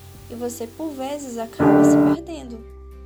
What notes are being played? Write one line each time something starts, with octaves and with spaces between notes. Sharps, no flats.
F#1 D3 A3 G4